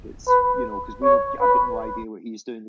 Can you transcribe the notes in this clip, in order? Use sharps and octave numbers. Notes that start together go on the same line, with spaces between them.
B4
C#5
B4